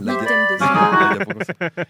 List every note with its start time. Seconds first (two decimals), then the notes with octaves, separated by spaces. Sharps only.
0.08 G4 C5 E5
0.26 D5 B5
0.61 C4 C#4 F5 D6
0.75 G#3 D#4 G#4 G#5
0.92 D#4 E4 F#4